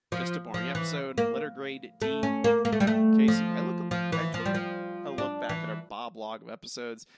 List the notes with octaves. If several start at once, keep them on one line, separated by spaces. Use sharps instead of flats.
F3
F3
E3
A#3
A3
C#4
A#3
A#3
A3
G3
A3
F3
F3
E3
F3
G3
F3
D4
E3